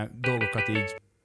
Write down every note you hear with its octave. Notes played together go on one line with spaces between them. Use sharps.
G4 B4
G4 B4
G4 B4
A4 C#5